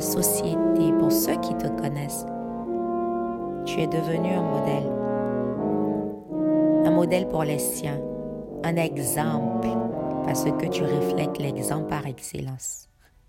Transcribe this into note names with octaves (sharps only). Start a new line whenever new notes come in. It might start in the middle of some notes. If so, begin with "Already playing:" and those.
Already playing: G#2 D#3 F#3
A2 F3 G#3 C#4 E4
A2 F3 A#3
C#2 C#3 F3 A#3
B2 G3 A#3 C#4 F4
G2 D3 G3 C4 F4
A#1 G#2 E3 A3 C#4
B2 G#3 C#4
G#2 D#3 F#3 A3
F#2 D3 F3 A#3 D#4
B1 B2 G#3 B3
D#2 D#3 G#3 B3
G1 F2 D3
A#2 F#3 A3
F2 C3 D#3
F#2 D3 F3
G#1 G#2 D#3